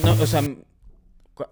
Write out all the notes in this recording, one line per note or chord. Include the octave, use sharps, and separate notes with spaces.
G#2
A2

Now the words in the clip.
no, o sea,